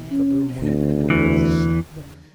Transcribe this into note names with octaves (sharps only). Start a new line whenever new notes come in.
C#4
D2
E2 E3